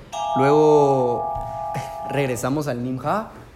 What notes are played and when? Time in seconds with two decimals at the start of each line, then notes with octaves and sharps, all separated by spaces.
0.12 E5 F5 G5 G#5 A#5 D6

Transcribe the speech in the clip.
Luego regresamos al Nimha